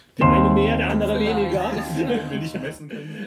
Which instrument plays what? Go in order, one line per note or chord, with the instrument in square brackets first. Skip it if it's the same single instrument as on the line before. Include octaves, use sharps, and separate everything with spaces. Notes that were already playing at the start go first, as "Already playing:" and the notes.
[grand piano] D#2 C4 C6 E7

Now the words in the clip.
der eine mehr, der andere weniger. Die werden wir nicht messen können.